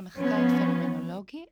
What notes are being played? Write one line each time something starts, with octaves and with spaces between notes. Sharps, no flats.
F3 B3 C#4